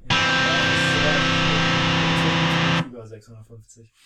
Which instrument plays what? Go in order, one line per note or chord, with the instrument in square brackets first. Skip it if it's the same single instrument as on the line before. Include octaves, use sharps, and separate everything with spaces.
[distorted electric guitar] E3 C4